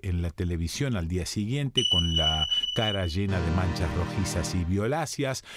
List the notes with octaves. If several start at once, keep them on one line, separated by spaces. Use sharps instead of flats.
F#7
A#2 D#3 G3